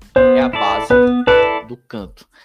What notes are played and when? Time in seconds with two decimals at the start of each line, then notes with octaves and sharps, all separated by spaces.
0.16 B3 C5
0.53 E4 A4 D5
0.90 B3 B4
1.27 E4 A4 B4 D5